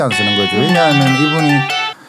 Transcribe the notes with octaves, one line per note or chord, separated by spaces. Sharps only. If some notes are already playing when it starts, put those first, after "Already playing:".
F#4 A5
A5
G4 G5
F#5
F#5
G4 E5
F#5
A5
A4 F#5